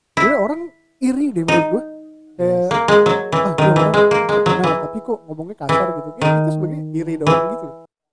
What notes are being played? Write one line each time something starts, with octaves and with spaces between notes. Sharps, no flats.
E4
D#4
A#3
G#3
F#3
E3
D#3
E3
G#3
A#3
G#3
F#3
E3
E3
D#3
E3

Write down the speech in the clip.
sebenarnya orang iri deh menurut gue kayak Yes. ah ini orang terkenal tapi kok ngomongnya kasar gitu kayak itu sebagai iri doang gitu